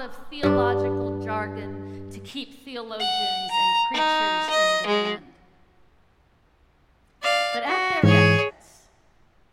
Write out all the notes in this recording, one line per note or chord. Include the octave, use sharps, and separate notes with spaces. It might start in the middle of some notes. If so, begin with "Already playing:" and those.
G2 D4
F#5
A#5
D#4
D#5
G#3
D5 F5
F#4
G#2 E3 G#4 C#5